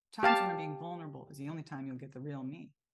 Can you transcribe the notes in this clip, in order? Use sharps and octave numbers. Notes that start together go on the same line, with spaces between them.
G4 F5 A5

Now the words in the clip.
Times when i'm being vulnerable is the only time you'll get the real me